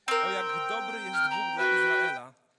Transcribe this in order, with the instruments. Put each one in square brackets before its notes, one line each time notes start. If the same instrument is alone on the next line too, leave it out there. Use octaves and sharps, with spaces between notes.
[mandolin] C4 A#4 [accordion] G5
[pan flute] F6
A#5
[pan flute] F#4 [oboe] B4